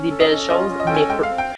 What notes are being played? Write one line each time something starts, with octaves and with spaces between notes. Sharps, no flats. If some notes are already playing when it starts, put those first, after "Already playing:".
Already playing: C#4
A4
D#5
C#4
F4 D#5
C#4
D#5
A4 G5
G#5
G#3 G5
F5
C4
G5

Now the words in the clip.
des belles choses, mais peu.